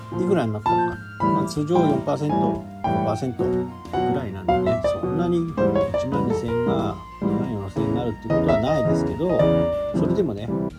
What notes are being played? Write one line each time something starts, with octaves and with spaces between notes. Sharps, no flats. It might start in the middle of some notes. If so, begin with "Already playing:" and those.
A#2 F3
A#2 F3 A5
A2 E3 G3 B5
A2 E3 G3 G5
A2 E3 G3 G#5
A2 E3 G3 G5
B2 F#3
B2 F#3 F#5
B2 F#3 F5
E5
D5
B2 F#3
G#2 E3 G3 C5
C#5
D5
G#2 E3 G3 B4
A4
A#4
G#2 E3 G3
G#2 E3 G3
E2 C#3 E3
E2 C#3 E3 D#5
E5
D#5
E2 C#3 E3
D#5
E2 C#3 E3 D5
F2 C3 E3 G3
C3 E3 G3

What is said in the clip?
いくらになったのか。まあ通常4%、5%ぐらいなんでね、そんなに 1万2000円が 2万4000円になるっていうことはないですけど、それでもね、